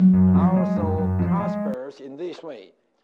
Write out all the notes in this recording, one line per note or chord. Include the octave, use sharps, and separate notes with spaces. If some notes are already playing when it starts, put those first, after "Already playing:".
Already playing: F#3
F#2
F3
G#3
F#2
F#2
F3
G#3